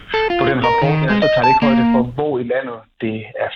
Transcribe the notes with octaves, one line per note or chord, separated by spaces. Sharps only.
A4
F4
A#4
D#3
G#3
D#5
A5
A#3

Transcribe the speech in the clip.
på den rapport, der, så tager det ikke højde for, hvor i landet det er